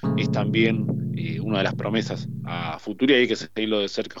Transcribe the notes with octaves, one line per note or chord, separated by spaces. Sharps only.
A#2 C#3 F3 G#3 A3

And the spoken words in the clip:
es también eh, una de las promesas a futuro y hay que seguirlo de cerca,